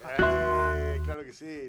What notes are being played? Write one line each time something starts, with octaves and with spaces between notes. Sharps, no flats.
D#2 F#4 E5 C6 F#6